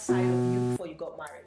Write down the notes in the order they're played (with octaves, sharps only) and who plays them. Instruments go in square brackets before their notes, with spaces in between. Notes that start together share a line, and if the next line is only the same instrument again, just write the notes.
[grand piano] B2